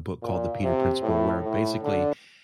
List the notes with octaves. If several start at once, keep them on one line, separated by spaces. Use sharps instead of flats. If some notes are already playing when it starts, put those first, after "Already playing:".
A#2
C3
A2
A2
D3